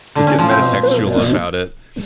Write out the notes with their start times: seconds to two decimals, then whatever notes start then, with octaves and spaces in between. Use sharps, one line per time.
0.15 D3
0.27 C#4
0.38 F3
0.50 C4